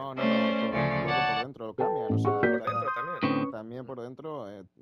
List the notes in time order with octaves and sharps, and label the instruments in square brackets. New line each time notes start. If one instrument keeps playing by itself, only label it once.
[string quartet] A3 C#4 C5 D5
D2 C#3 F3 A3 C#5 D5
C#5 D5 F#5 A5
[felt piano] A4 B4 G5 A5
A1
G#4 F#5 C#6
A#3 F#4 A#4 D5 G6 B6
[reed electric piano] A2 [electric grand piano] D#6
[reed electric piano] C6 G6
[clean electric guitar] A2 D3 C4 [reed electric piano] C#4 B4 C#6